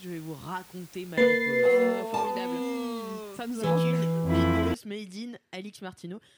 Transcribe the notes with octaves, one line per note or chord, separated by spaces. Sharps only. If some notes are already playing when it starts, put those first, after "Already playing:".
A#3 B4 A6 C7
A5
E3
F2 E4